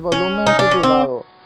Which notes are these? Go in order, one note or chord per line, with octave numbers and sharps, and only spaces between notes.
C#4
D#4
D4
C#4
C4